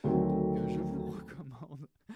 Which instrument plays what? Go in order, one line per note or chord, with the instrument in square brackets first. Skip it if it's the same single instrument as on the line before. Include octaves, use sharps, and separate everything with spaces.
[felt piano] D2 D#3 F#3 A3 C4